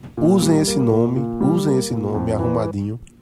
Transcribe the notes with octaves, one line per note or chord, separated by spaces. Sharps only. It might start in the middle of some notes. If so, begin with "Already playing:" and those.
A#2
G3
A#3
A#2
A#2
G3
A#3
A#2
F2
E3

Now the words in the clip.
usem esse nome, usem esse nome arrumadinho